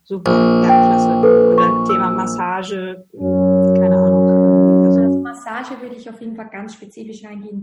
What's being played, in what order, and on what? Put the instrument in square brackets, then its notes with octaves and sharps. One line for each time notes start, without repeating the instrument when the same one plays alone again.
[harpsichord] A#1
[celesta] G5
A4 B4
C#6
E6
[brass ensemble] F#2 C#4